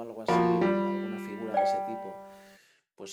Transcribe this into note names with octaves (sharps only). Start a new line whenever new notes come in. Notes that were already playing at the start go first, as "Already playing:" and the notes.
F3 A#3 F#4 B5 C#6
G3 F4
D5 G5